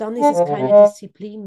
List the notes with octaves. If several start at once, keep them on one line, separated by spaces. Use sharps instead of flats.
D4
F3
D3
C3
G#3